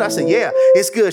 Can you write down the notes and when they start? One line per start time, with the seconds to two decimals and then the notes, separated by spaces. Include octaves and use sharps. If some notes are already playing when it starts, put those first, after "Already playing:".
Already playing: A2 E3
0.17 B4
0.50 C5